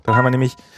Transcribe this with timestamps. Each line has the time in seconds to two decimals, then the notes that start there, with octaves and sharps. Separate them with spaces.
0.08 B5
0.10 F5
0.13 F6
0.16 A#6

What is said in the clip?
Dann haben wir nämlich